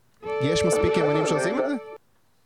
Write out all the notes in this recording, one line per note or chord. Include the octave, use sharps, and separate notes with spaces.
A4 D5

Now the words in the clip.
יש מספיק ימנים שעושים זה- את זה?